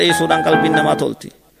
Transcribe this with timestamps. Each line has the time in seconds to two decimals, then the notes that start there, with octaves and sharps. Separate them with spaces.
0.09 E2 G#5 G#6
0.31 G5 G6
0.52 C#3 E3 A3 G5 G6
0.73 G5 G6